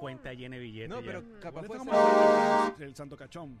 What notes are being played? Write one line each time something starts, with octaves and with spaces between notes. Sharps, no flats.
G#3 A#3 D#4 G4